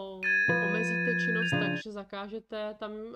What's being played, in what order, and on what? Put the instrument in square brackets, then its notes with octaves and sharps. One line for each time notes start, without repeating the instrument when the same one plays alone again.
[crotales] G#6 A6 D#7
[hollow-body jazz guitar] F3 B4
[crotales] G6 F7
[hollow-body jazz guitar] C#3 F3 D4